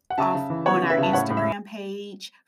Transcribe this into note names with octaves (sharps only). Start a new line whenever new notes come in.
F#5
C#3 E5 A5
C#3
E3
B3 C#5 F#5
C#3
B4 E5
C#3 A5
A2 C#5 F#5
A2
E5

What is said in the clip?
off on our Instagram page.